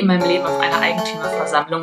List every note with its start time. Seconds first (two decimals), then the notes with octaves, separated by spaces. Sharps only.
0.20 C#3 A5
0.47 C#3
0.60 G#5
0.72 A3
0.98 A3 E5
1.24 F#3
1.33 A4
1.37 B4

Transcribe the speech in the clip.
in meinem Leben auf einer Eigentümerversammlung